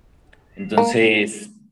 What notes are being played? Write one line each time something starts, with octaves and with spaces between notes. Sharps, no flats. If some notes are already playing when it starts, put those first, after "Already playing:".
A#3